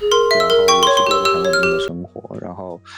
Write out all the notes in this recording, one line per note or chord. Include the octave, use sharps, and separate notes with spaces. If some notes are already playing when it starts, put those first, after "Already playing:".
Already playing: G#4
A#4 C6
E5
E6
A#4
G5 C#6
C#5 C6
C6
G4 E6
G4 E6
C#5
F6
G4